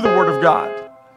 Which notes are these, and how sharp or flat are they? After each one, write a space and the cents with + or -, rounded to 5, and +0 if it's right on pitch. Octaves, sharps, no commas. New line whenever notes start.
G#4 +0 C5 +0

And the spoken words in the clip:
the Word of God.